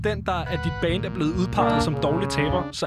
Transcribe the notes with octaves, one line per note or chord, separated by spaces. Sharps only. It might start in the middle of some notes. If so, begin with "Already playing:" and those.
B4 F#5
A#2
A#3 D4
C#3
D4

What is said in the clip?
den, der at dit band er blevet udpeget som dårlig taber. Så